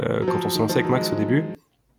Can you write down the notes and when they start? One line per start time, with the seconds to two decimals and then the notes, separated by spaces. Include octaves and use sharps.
0.22 F#3
0.28 F3
0.55 D#3
0.69 F3
0.84 F#3
0.93 G#3